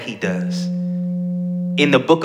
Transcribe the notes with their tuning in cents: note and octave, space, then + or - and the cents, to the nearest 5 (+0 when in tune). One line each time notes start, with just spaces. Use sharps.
F3 +35